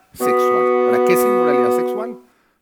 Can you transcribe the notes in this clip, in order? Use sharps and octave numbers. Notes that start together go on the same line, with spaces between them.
B3 F#4